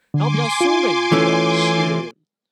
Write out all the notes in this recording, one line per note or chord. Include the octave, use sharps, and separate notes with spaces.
D3 G#5 C6 D6
F4
E3 A3 C#4